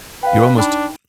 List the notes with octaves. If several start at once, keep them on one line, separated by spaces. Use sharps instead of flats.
B4 F5 G5
D4 D#4 G5 B5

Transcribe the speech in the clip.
you're almost